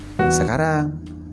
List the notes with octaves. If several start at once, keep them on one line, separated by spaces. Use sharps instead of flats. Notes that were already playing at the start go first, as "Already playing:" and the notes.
E2 F#4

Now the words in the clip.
Sekarang